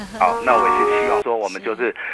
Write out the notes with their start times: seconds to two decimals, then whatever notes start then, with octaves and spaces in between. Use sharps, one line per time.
0.24 A#3 A#4
0.47 A#3 D4 F#4
0.73 G#4
0.91 D#4 D#5 F#5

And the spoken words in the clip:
好，那我也是希望说，我们就是